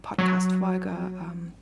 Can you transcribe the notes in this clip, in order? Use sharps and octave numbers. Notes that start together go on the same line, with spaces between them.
F#3